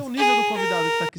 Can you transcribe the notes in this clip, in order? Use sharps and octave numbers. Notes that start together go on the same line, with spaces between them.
G#4
A#4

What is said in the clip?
o nível do convidado que tá aqui